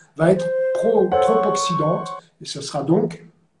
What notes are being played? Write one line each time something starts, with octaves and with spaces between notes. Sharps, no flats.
C5
A4 C5 C#5 F#5
C#6